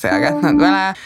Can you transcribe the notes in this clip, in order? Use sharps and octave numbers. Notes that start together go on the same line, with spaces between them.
D4
D4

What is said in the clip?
beszélgetned vele.